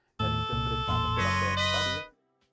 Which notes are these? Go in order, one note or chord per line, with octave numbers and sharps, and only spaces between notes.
D#2 A2 A4
C2 A#2
A1 E2 A#2 C6
F#1 F#2 B4 C#5 D#5
B4 D#5